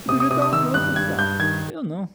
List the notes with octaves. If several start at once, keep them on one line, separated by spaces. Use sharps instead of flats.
C3 D#6
D#6
C3 D#6
D#6
D#3 E6
G2 F#6
G2 G#6
G2 G6
D#3 G#6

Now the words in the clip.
Tu devia ter uma coluna social. Eu não.